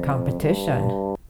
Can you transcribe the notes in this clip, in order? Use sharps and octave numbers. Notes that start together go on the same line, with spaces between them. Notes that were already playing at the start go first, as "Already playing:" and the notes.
Already playing: F2
G2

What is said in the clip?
competition.